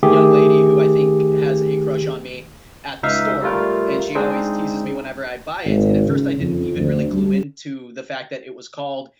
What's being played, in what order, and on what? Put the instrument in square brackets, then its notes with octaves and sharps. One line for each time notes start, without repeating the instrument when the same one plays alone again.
[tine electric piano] D#3 A3 G4 G#4
C#2 D#4 E5 F5
G3 A3 F4 A#4
G#3 C4 D4 D#4 G#4
[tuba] G#1
C#3
F2
D2
G3